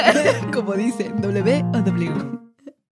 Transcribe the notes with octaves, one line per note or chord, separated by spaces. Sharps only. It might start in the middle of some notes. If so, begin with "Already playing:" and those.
Already playing: G#3 A#3 A#4
F#3
A#2
A#4
F#3 G#3 G#4
F#3
A#3
A#3
A#3
A#2
A#2 F3 F4
A#2
A#3
A#3
D#3 A#3 D#4
C#3 C#4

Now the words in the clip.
Como dicen, W o W.